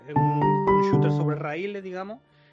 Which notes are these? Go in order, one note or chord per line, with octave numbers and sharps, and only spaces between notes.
D3 A5
G3 A#5
G3 B5
D3